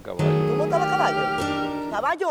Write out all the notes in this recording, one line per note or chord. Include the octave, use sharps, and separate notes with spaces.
D#3 F#3 A3 G#4
G4 F6
D4 D#4 A#4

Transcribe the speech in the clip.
a caballo. ¿Tú montabas caballo? seguro que sí. ¿Caballo